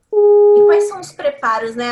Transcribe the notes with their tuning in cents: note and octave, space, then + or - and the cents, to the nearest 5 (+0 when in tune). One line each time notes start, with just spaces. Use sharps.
G#4 -10